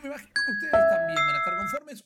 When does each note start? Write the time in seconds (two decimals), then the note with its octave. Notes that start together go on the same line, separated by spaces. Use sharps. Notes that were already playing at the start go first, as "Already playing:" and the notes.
0.36 G#6
0.73 E5
1.17 E6 C7